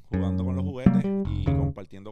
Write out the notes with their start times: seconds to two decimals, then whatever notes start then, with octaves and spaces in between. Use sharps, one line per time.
0.14 F#2
0.86 C3 F#3 G3 A#3
1.04 G3
1.25 F1
1.46 F#1 D#2 C#3